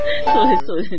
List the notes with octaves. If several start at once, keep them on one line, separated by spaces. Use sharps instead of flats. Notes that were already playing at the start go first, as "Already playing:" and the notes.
Already playing: D5
F#4 C5 F#5 A5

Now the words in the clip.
そうです、そうです。